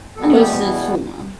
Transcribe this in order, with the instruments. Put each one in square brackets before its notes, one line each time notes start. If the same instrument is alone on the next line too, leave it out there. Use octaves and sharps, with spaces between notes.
[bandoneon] E2 B2 G3 B3 A4
G4
E4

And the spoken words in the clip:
那你会吃醋吗？